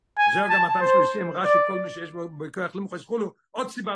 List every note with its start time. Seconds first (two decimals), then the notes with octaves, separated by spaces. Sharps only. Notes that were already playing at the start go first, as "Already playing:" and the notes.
0.18 G#5
0.50 A5
0.81 C5
1.44 D5